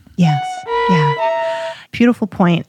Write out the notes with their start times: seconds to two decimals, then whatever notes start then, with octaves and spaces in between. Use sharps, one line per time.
0.23 F#5
0.67 A#4 B5
1.19 E5 A#5